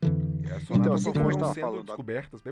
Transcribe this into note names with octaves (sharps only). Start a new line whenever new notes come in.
F2 D3 E3
A1 B2 G3 D4
F#1 F#2 D3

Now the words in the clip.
As sonatas então, assim só foram sendo descobertas da...